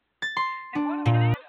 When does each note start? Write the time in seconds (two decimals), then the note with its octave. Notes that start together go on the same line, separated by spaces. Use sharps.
0.22 A6
0.37 C6
0.75 D4
1.06 A#2